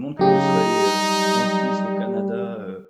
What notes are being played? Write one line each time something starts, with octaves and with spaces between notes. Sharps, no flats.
C#3 F#3 D#4 G4
G3